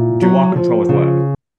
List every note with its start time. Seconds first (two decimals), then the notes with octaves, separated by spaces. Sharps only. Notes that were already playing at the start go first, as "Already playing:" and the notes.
Already playing: A#2 E4
0.22 F#3
0.56 F3
0.89 C#3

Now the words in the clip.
do our controls work?